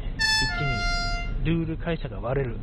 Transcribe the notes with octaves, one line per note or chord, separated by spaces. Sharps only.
A5
F5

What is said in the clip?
1に ルール解釈が割れる。